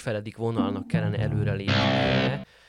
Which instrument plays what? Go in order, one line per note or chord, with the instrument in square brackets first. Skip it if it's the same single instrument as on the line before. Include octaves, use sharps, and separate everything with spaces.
[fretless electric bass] A#3 C4 D4
A2 E3
D2 A2
[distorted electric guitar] C2 [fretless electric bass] G#2
[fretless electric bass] B1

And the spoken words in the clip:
feledik vonalnak kellene előrelépnie,